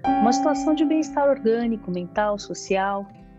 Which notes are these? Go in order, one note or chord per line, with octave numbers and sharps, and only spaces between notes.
C#4 G5